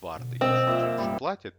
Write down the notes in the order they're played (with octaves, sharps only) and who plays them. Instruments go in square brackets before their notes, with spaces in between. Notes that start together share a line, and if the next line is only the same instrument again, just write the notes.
[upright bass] B2 D3
[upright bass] B2 D3 [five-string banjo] C4 [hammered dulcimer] D#5
[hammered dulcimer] A#2 E5 [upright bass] F3 F4
[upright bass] F#1 A2 [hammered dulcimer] G3